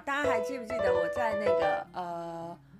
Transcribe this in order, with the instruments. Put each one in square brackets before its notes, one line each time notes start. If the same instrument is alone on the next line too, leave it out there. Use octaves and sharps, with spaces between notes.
[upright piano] B4 E5
E5
D5
B4
D5
D5
D5
B4 E5
D5 G5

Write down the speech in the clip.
大家还记不记得我在那个呃